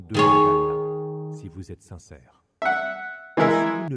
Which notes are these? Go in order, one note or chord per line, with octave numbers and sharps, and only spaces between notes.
D#3 G#4 C#5
E5 F#5
E3 G#3 E4 A#4 E5